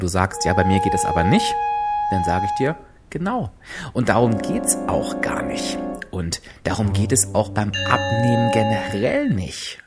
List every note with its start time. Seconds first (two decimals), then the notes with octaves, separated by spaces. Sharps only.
0.34 A#4 G#5
4.20 F#3 G#3 C4 D4 F4 C#5
6.84 G2
7.74 C#4 G#6 A6 F7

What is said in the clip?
du sagst, ja, bei mir geht es aber nicht, dann sage ich dir, genau. Und darum geht's auch gar nicht. Und darum geht es auch beim Abnehmen generell nicht.